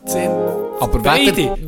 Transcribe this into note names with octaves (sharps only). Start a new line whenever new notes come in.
G#2 F3 G#3 C4
G#4
A#4
G#4
A#4
G#4
G#4
G4
G#4
G3 G4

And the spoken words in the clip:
sind Aber beide, weder-